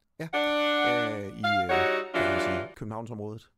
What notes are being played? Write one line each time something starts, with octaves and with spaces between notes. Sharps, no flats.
D4 F#5
F5
G3 D#4 E4 F#4 C#5 F#5
E3 F#3 G3 D4 F4